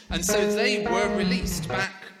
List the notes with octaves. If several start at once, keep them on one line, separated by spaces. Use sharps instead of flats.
F#3
G#3
A#3
G#3
F#3
F#3
F3
A#2
B2